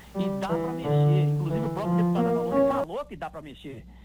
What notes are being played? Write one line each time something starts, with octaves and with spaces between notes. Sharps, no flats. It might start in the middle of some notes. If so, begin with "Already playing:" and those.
G3
E3
D3
E3
F3
A#3
C#4